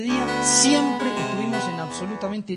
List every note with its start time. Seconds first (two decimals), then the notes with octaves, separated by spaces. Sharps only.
0.09 D2
0.27 B3
0.45 D2
0.63 B3
0.81 G#3
0.99 G#3
1.16 C3
1.35 C3
1.53 B3
1.70 B3
1.89 E2
2.07 E2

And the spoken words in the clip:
día siempre estuvimos en absolutamente